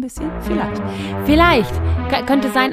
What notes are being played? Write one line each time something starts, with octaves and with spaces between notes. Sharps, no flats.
A#1
G#3
G2
G2
C2
B2
E2
B3
G#3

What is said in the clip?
bisschen? Vielleicht. Vielleicht. K könnte sein,